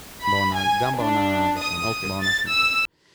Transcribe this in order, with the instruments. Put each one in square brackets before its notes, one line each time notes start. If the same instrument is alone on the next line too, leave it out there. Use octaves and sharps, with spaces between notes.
[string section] B5
G#5
D4
D#6
A6
E6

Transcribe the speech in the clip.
בעונה, גם בעונה הראשונה, אוקיי. בעונה השנייה שלו.